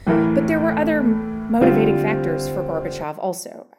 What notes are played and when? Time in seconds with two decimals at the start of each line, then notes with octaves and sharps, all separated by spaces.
0.07 A2 E3 A3 E4 A#4
1.61 D3 G3 C4 F4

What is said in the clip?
But there were other motivating factors for Gorbachev also.